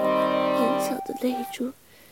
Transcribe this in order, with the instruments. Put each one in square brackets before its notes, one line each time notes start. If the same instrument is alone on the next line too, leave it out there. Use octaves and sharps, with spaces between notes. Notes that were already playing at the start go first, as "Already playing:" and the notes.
Already playing: [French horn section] D#3 G3 C4 [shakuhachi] D#5
[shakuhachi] G5
G5